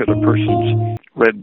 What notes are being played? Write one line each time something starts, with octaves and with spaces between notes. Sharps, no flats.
A2 D#4
A2 F4